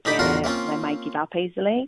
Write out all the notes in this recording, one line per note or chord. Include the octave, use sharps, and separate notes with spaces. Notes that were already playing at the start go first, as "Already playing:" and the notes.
A2 D#4 G4 B5 D6
E2 A2 C#3 F4 F#4 A#4
A#3 C4 C#4 F4